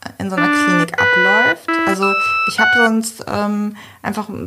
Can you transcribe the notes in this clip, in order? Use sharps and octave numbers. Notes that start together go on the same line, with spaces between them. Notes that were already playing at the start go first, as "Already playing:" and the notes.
D4
B4
E4
E6
F#5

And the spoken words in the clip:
in so einer Klinik abläuft. Also ich habe sonst ähm, einfach